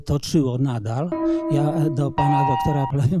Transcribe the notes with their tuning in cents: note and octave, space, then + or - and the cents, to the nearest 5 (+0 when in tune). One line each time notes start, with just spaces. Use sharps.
E4 +0 D#5 +0
G5 +0 A#5 +30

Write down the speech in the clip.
toczyło nadal. Ja do pana doktora Plewy